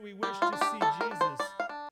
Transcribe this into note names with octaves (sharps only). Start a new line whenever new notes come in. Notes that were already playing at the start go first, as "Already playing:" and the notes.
G3 G4
F4
D4
G4
G3 A4
A#4
D4
C5
G3 D5
F5
D4